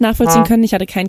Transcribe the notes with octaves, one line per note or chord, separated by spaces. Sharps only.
E3